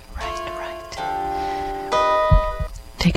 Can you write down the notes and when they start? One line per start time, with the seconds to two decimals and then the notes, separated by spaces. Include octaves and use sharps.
0.21 A3 E4 F4
0.97 D3 F3 G4
1.92 B4 D#5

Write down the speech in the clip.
right, right. Take